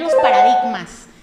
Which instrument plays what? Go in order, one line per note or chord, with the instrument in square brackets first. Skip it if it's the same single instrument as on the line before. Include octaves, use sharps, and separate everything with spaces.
[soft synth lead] D#5
C5
A5
F#5